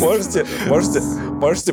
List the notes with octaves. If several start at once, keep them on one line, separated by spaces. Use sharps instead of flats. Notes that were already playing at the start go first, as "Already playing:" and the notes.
Already playing: E2 B3
E1 D2 D3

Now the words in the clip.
Можете, можете, можете